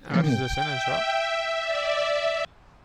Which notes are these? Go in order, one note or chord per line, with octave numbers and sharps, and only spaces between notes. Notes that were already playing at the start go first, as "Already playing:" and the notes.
G5
E5
E5
D5
E5